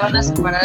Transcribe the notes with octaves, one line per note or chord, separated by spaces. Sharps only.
B2
C#3
D#3
F3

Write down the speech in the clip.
van a separar